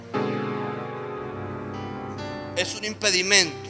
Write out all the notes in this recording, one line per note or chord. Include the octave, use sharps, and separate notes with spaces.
B2 D3 G#3 C4 G#4 A4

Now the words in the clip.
Es un impedimento.